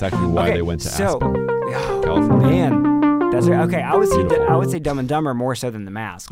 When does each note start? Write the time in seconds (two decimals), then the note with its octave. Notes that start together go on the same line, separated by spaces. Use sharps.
0.12 A#2 F3 F4
1.21 C3 G3 A#4
1.35 A#4
1.48 A#4
1.62 C5
1.75 A#4
1.89 G4
2.03 A#4
2.16 D4
2.30 C3 G3 C4
2.44 C4
2.71 D4
2.84 D4
3.02 D4
3.21 F4
3.39 A#2 F3
3.93 G4
4.11 C5
4.30 A#4
4.48 C3 F3 G4